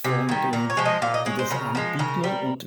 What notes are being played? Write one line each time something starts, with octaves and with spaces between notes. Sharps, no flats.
C3 G#4
D#3 G3
A#2 A#4
C#5
F3 G#3
D#5
A#2 F5
D#5
G#3 C#5
C5
C#3 A#4
F3 G#3
C#3 A#4
G3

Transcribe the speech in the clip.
von den, die das anbieten und